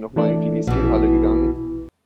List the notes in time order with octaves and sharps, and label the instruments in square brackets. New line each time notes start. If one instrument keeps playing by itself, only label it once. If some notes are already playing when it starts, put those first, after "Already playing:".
[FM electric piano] E3 A3 D4
[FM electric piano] A#1 [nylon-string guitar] B2 E3